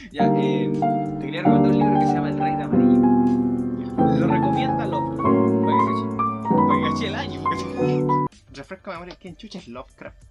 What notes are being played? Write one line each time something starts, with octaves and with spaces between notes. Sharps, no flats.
D3 G3 A#3 D#4 F5
F5
D#2 D3 G3 A#3 D4 F5
G#5
G5
F#5
G5
E2 B2 G3 C4 F4
G#5
F2 C#3 E3 A3 G5
A5
G#5
G5
G#5
A#5
C#6
A2 F#3 A#3 C#4 C6
A#5
B5
C6
C#6
D6
A#5
F#2 D#3 G#3 B3
B5
C6
C#6
C6
D3 F#3 B3
B5